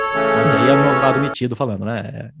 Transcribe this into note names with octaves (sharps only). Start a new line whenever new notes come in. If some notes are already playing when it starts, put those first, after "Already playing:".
Already playing: A4 C#5
C#3 E3 A3 C#4